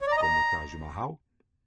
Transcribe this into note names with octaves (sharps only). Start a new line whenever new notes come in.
C#5
D5
A#5
D#5
A#5